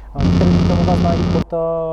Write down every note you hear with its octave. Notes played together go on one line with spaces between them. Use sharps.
G1 F2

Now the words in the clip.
Některé lidi to možná znají pod uh,